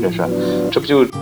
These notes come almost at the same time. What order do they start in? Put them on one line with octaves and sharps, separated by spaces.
B3 F#3 D4